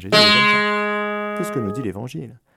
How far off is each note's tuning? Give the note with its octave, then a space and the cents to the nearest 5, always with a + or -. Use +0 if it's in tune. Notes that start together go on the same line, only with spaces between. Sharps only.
G#3 +5